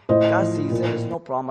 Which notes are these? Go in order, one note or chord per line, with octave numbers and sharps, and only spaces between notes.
A2 C5 D#5
F3
A#2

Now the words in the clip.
God sees it. It's no problem.